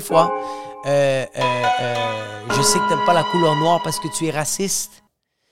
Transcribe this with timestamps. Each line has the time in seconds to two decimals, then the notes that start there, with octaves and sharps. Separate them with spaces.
0.09 D4 G#4 C5 G5 G#5 C6
1.41 B3
1.64 F#5
1.95 B3
2.50 G#3 B5 F6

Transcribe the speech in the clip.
fois. Euh, euh, euh, je sais que tu n'aimes pas la couleur noire parce que tu es raciste,